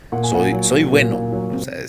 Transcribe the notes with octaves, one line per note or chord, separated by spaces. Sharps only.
A#2 F#5
G#5
A#2 F#5
F#3
F#3
A#2
A#2
F#3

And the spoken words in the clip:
Soy, soy bueno. O sea,